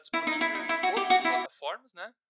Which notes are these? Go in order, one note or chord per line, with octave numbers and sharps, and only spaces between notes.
E4
D#4
E4
D#4
E4
F#4
G4
F#4
E4